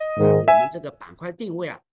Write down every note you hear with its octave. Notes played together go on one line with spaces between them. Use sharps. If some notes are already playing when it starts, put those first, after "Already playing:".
Already playing: D#5
G#2 D#3 G#3
E5 G#5